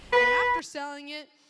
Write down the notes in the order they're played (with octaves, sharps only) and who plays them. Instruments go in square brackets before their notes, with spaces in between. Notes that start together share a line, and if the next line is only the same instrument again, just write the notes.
[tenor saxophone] B4